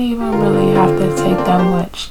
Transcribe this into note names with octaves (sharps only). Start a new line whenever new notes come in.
G4
D3 F4 A#4
C4 F4
C4 F4
C4 F4
A#3 D4
C4
A#3 D4
G4 C5